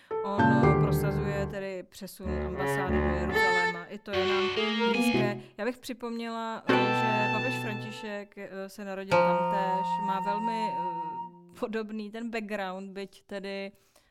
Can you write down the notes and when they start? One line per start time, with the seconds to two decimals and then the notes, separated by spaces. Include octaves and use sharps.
0.11 A4
0.38 A#2 C#3 A5 G6
0.62 D#1 D2 G4 D6 C7
2.25 D2
2.57 C#3
2.90 D2
3.32 A4
4.14 F#2 F#4
4.27 D4 C5
4.57 A3 A#3 G#4
4.80 A#4
4.95 C#2 A#3 B3 G#5
5.14 C3 G#3 E4 F#4
6.69 B2 C4 F#4 A4 B4 G5 A5
9.11 F3 A#5